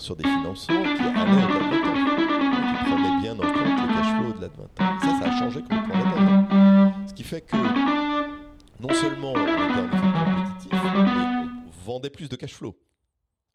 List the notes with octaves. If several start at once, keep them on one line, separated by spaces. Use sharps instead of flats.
C#4
E4
D4
B3
A3
G3
F#3
D4
D4
E4
D4
C#4
D4
E4
D4
C#4
B3
B3
B3
C#4
C#4
D4
D4
C#4
B3
A3
F#3
C#4
B3
A3
F#3
F#3
G3
G3
G3
A3
B3
C#4
D4
E4
D4
E4
D4
B3
F#3
F#3
E3
F#3
F#3
F#3
G3
B3